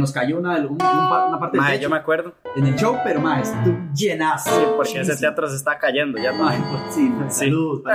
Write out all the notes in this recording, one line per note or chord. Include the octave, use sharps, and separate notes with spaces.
F#4
B4
D3
E5
F#5
C4
A3
A#1
A3 A#3 D#4
F2 A2 G3 G#4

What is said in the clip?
nos cayó una, un, un par- una parte del Mae, techo yo me acuerdo. en el show, pero mae, estuvo llenazo. Sí, porque ese teatro se está cayendo ya. También. pues sí, mae, Sí. saludos.